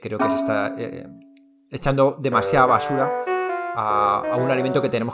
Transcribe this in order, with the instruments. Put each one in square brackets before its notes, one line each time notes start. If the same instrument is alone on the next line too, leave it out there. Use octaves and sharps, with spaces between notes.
[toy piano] C#4 G#4 A4 E5 B5 E6
[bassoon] G2
D3
B3
F#4
F4
D2
D#4
E3
F#3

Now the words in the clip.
creo que se está echando demasiada basura a, un alimento que tenemos